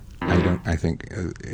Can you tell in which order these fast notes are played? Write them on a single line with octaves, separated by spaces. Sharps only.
F2 D#3 F#3 G#2 E3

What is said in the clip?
I don't. I think uh,